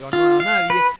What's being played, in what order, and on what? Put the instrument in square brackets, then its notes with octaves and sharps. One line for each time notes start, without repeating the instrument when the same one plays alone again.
[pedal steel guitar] F4
F5
B4